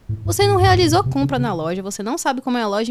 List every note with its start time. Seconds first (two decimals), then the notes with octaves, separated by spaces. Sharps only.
0.09 A2
0.25 G#2
0.41 A2
0.59 G2
0.67 G#2
0.74 A2
0.82 A#2
0.89 B2
1.06 C3
1.22 C#3
1.38 C#3